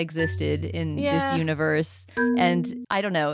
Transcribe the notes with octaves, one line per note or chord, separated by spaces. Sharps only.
F#2 A6
B3 A#4 B5 G6 G#6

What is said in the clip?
existed in Yeah. this universe. And I don't know.